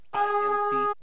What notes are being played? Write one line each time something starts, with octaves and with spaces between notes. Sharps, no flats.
G#4
G#4